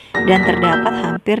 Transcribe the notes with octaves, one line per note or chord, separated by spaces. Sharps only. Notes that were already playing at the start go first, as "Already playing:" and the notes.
E2 B2 A#3 A#6
B6
E2 B2 A#3 A#6
E6
E2 B2 A#3 G6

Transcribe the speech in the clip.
dan terdapat hampir